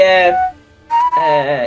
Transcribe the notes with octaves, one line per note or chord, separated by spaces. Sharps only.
F5
F#5
A#5
B5
B5
A#5